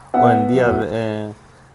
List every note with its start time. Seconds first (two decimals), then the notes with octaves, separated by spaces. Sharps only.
0.14 B3 E5 F#5
0.54 F#3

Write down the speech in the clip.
o en días... Eh,